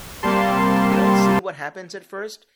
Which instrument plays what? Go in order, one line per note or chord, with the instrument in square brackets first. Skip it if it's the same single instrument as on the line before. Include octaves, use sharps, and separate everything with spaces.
[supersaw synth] C3 G3 A#3 A5 C6